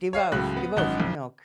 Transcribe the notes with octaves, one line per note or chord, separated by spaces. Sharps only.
C#5 F5 C7
C#2 A2 C#3 F#3 F#6
B3
G#1 F#2 D#4 F#5 F#6 G7
B1 F2